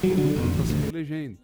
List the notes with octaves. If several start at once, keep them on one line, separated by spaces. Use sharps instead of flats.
F#3
D3
F1
A1
D2